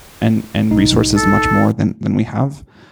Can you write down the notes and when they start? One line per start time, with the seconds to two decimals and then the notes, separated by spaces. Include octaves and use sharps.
0.70 B1 D#4
1.16 A4